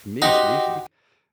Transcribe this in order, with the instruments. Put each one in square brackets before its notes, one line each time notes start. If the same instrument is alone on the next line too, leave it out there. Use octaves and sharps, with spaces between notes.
[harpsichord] D#4 [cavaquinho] F#4 G4 C5